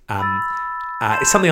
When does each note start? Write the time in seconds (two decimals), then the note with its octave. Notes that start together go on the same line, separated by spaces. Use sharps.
0.19 B5 E6 A6
1.10 A5 C6 G6 C7 E7